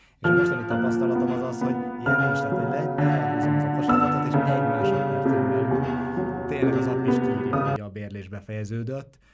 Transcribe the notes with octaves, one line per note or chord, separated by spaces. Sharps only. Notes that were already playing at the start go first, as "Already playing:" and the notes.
F3 F6
A#3 F#6
B3
B3
C#3 F6
F#3
D3
D3
B3 E6
C#3
G3
C3
E2
F#3
C3
B3
C#3 D#6